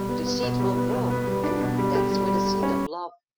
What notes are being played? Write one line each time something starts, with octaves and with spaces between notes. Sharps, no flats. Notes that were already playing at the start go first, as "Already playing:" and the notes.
Already playing: B2 G3
B3
B3
B2
G3
B3
B2
B3
G3
D4
B2
G3
G4
G3
G3
G3
C#4